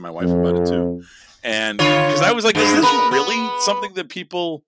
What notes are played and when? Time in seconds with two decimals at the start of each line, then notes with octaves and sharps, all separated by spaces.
0.20 F2
1.79 D3 F4 C#5
2.55 G2 G#3
2.82 B3 A#4 B4
3.11 B3